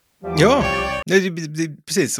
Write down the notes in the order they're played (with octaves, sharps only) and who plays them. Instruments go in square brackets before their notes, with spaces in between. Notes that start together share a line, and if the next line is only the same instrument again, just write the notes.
[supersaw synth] E2 D6 [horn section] F3 G3
[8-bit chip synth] C2 G5 [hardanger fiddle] C#5 [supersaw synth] D5